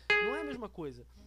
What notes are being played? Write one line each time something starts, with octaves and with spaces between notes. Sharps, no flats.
G#4